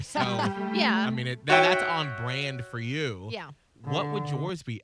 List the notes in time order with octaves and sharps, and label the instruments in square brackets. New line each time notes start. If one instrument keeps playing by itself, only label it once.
[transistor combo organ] G3
[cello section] A3
[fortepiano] F#4 C#5 E5 G5
[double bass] D3